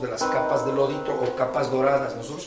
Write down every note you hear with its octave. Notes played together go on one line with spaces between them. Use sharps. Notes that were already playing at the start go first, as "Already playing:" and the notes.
D#3 C4 B4